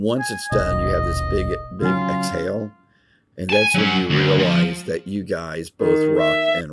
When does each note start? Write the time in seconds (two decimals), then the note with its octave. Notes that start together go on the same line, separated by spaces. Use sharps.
0.19 G#5
0.52 D#1 A1 B2 D#5
1.82 C#3 F#3 C#4 F4
3.50 G#5 A5
3.75 F#3 C#4
4.10 D2
4.39 F3
5.81 D#3
6.18 E5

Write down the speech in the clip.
once it's done, you have this big, big exhale. And that's when you realize that you guys both rocked and